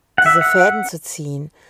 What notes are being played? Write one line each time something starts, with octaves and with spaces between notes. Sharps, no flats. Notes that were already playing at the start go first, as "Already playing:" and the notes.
F#5
E5
F#5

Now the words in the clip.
diese Fäden zu ziehen